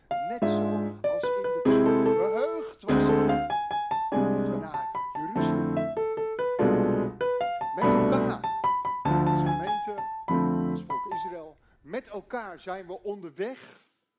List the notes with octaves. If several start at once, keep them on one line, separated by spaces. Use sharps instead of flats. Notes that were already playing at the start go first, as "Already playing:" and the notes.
F5
G#2 G#3 D4 F4 E5
D5
B4
B4
C3 G#3 C4 E4 G#4
A4
A4
D2 D3 G#3 C4 G#4
A4
F5
G#5
G#5
A5
C2 C3 G#3 D4 G#5
A5
B5
A5
F2 D3 A3 C4 E4 A5
E5
A4
A4
B4
C2 B2 G#3 D4 F4 A4
B4
F5
A5
C2 B2 A3 D4 B5
A5
B5
B5
D2 D3 F3 A5
A5
G#5
G#5
A5
F2 D3 F3 A3 C4 B5
B5
A5